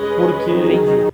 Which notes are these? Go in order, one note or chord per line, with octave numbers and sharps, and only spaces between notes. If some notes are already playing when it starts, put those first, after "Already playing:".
Already playing: G#3 C#4 G#4 B4 D#5
D#3 F#3 D#4 G#4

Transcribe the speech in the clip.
Porque Entendi.